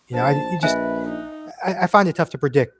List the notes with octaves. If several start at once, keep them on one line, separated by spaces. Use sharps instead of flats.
A#1 C5 A5
A#1 B4 D#5 E5 G#5 F#6
D#4